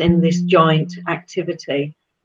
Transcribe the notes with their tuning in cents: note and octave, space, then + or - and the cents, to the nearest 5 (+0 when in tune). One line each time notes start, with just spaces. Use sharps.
F3 +20